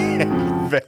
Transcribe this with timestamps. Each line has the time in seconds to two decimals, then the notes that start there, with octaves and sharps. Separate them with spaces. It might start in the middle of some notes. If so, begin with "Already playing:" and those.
Already playing: G#2 D#3 G#3 F#4
0.30 F2 C#3 F3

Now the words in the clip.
helvete.